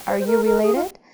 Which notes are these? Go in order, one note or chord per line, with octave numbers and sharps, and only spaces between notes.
C5
C5
A#4
A#4
G#4
F4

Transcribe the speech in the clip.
Are you related?